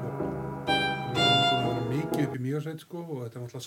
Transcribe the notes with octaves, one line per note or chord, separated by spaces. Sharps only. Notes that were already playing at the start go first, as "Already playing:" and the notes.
Already playing: C#2 C#3 E3 G3
C#2 C#3 E3 G3
C#2 C#3 E3 G3 G5
C#2 C#3 E3 G3 F5
C3 E3 A#3 F4 G#4
C3 E3 A#3 F4 G#4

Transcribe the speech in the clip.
fórum. Við erum alltaf búin að vera mikið upp í Mýjarsveit sko og þetta er alltaf